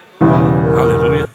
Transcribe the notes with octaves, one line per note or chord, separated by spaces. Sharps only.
E1 E2 C#3 E3 G3 E4
A#4